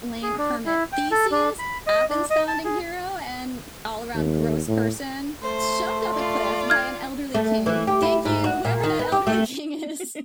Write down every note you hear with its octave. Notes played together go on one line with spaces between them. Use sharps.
G#4
D4
E4
G5
A4
D4
B5
D#5
D4
D#5
A5
G#4
D#2
A2
A3 C5 C6
F4 D5
F6 G#6
A3
E3
G4
E4
G#2
F#4
A#2
D#3
B3
G4
A3